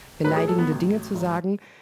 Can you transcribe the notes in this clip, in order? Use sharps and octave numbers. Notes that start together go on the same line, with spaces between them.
A1 A2 F#3 B4
G#4
A4
B3
A1 A2 F#3
G#1 G#2 F#3